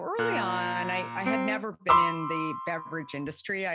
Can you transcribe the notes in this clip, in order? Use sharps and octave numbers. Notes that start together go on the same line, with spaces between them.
A#2 A#5 F6 F#6
C4
B5 C6 D6 E6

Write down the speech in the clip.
early on, I, I, had never been in the beverage industry. I